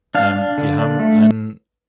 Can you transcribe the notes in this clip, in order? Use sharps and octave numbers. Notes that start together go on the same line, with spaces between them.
D4 F5
D4
D3
D4
A3